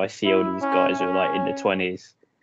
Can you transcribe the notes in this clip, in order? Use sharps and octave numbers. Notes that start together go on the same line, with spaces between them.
E4
C#4
C#4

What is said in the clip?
I see all these guys who are like in the twenties,